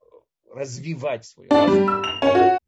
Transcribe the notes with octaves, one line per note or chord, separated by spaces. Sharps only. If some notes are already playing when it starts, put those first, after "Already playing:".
D4
G3
E6
F7
C#4
F#4